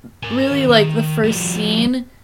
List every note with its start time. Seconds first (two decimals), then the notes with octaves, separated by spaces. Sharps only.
0.23 A#4 G#5
0.51 D#3 C#4
0.69 D#3
1.24 F3 G3